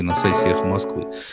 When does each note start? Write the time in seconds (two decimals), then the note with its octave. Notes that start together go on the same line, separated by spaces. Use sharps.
0.10 D4
0.17 G#4
0.24 F#4
0.31 A3
0.38 C#4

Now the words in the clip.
на сайте Эхо Москвы.